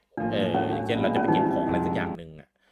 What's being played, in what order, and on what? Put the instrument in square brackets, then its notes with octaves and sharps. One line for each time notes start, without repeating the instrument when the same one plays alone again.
[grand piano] A2 F3 A#3 [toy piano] D4
[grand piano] A2 F#3 A3 [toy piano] C#4
[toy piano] D4
[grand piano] A#2 F3 G#3 B3
[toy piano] D4
C#4
[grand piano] E3 G3 C4 E4 [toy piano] D#4
[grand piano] F2 C3 F3 G#3